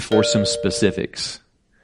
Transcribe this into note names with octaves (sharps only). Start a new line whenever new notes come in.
A#4 D5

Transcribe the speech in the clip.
for some specifics.